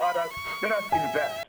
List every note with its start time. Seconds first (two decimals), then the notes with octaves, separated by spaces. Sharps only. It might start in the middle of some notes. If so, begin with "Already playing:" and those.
Already playing: B5
0.33 C#6
0.92 E5 G#5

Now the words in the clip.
others let us invest